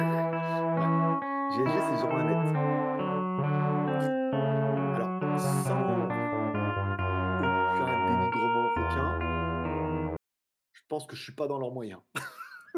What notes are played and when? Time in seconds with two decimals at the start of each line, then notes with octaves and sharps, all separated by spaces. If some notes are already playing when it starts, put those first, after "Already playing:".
Already playing: E3 E4
0.33 E4
0.77 C#4
1.22 C#4
1.66 D#3 E4
2.11 A4
2.30 E3
2.43 D#3
2.55 D3 C4
2.99 F#3
3.38 C#3
3.43 D3 F#3
3.88 C4
4.33 C#3 A3
4.77 F#3
5.22 D3 F#3
5.44 C#3
5.65 C3 F#3
5.88 A#2
6.10 A#2 D4
6.32 A2
6.54 G#2 F4
6.76 G2
6.99 F#2 F4
7.43 A#4
7.87 A#4
8.32 A#4
8.76 E2 F4
9.21 F4
9.65 D#3